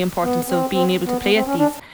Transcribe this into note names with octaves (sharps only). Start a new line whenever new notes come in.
B3
C4
C4
B3
B3
C4
C#4
D4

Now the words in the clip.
importance of being able to play at these.